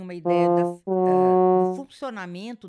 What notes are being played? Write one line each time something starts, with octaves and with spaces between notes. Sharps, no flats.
F3
F#3